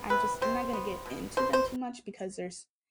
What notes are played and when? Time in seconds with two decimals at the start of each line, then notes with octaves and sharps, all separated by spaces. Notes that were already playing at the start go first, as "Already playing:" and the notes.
Already playing: B3
0.09 C3 B4
0.41 C3 C5
0.73 B3
1.06 B2
1.37 B2 C5
1.53 C5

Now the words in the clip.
I'm just I'm not gonna get into them too much because there's